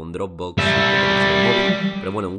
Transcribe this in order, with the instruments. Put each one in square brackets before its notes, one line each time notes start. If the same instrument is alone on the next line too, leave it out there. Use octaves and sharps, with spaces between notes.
[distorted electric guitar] G3 E5